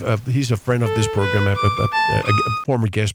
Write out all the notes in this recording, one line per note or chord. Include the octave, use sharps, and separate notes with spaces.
A4
B4
D6
A5
D#6